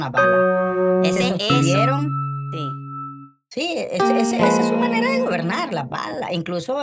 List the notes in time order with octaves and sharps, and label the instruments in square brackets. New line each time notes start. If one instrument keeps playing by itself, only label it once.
[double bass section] F#3 [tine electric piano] C#5 D#6 G6
[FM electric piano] C#3 E6
[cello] A#3 [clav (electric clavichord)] G4
[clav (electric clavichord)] F3 G#3 B4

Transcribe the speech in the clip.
las balas. Ese se eso. Sí. Sí, ese- ese- esa es su manera de gobernar, las balas. Incluso